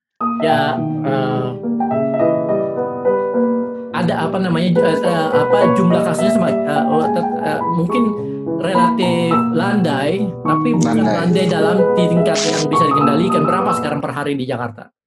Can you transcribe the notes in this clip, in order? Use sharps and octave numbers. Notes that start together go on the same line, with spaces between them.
A#3 D#6
E5
B2 G5
D#3
G#3
G3
A#3
G5
C#3 E5
E5
E3 D#5
G3 D#5
B3
G3 B4
A#3 B4
A#3
A#2
G3
A#3
G#3 B4
B3 C#5
B2 B4
B4
A#3 C#5
G3 D#5
A#3 E5
G3 E5
A#3 G5
G5
G#3 G#5
G5
B3
G#5
E3 B5
G#3 C#6
C#3
E3
A#3 B5
B2 A#5
A#3 E6
B2
G3
B3
D#3 C#6
G3 A#5
B2 G#5
G#3
G#3 D#5
B4
B3
D#5
G#3 E5
B3
B2 C#6
D#6
A#3 E6
G3 D#6
E6
D#6
B3
E6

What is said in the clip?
ya uh, ada apa namanya uh, apa jumlah kasusnya sama uh, uh, mungkin relatif landai tapi bukan landai. landai dalam tingkat yang bisa dikendalikan. Berapa sekarang per hari di Jakarta?